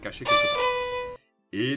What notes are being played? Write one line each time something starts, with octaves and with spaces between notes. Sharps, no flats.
D5 D6
B4